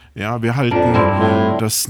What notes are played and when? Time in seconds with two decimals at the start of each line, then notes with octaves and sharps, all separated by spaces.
0.71 F2 F3 A#3 D4
0.94 G2 C4 E4
1.19 A2